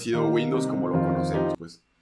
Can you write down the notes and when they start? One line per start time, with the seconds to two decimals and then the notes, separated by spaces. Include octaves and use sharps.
0.13 D#3 A#3 D#4 G4
0.53 C3 G3 D#4
0.93 F2 D#3 C4 F4
1.34 F3 C4 D#4 G4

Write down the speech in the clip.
sido Windows como lo conocemos, pues